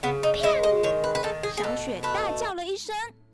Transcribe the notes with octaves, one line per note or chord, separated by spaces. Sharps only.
C#3 B3
D#4
G#3 E4
D#5
D#3 C#5
B4
B4
D#3 A4
G#4
G#4
B2 A4
A3 B4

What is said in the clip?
砰！小雪大叫了一声。